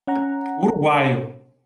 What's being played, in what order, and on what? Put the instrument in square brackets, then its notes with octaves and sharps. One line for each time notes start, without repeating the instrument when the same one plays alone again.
[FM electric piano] C#4 F#5 A#5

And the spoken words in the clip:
Uruguaio.